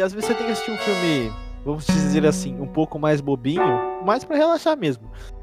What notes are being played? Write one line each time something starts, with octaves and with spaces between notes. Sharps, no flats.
G4 A4 F5 F#5
A#3 C#5 E5
F#3
F4 F#4 D5 A5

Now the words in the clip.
às vezes você tem que assistir um filme, vamos dizer assim, um pouco mais bobinho, mais pra relaxar mesmo.